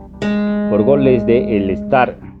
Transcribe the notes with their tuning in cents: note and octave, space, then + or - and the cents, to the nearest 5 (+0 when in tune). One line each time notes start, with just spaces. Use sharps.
G#3 -5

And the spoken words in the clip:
Por goles de Star